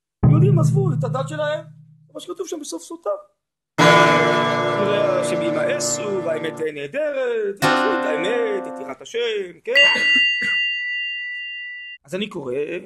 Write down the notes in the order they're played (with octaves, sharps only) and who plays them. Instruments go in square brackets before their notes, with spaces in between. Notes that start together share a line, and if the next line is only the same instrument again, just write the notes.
[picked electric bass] B2 D3 D#3 G#3
[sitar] A#2 D3 E3
[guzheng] C4 D4 F4 F#4
[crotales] B6 F7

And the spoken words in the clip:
יהודים עזבו את הדת שלהם, מה שכתוב שם בסוף סוטה. שיראה השם ימאסו והאמת נהדרת, ויעזבו את האמת, את יראת השם, כן? אז אני קורא,